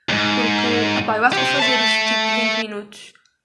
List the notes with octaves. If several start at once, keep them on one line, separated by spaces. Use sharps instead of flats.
D#2 G#2
G4 C5
E5 A5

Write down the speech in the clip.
porque, opá, eu acho que vou fazer isto tipo 20 minutos.